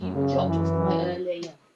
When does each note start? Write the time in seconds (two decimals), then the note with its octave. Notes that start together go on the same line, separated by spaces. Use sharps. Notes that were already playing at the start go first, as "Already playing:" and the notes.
Already playing: F#2
0.14 C#3
0.48 E3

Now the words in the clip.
You were dropped off quite early, Yeah.